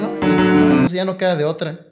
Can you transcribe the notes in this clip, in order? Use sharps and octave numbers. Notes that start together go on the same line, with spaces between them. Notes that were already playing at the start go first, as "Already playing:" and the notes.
Already playing: D#3 G3
D3 F#3
D3 F#3
D3
C3